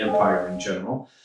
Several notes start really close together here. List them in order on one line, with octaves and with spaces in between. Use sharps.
C5 A4 G5 G#5 D#5